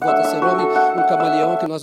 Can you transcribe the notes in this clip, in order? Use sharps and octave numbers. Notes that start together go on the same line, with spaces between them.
F#5
F#3 A3 D4 E5
E5
F#4
A4
F#5
F#5
E5
E5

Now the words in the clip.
volta a ser homem, um camaleão que nós